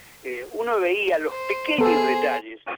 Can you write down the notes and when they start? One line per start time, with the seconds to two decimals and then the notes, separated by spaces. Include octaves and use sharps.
1.29 C5
1.78 B3 G#4 A4 C5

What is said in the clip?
Eh, uno veía los pequeños detalles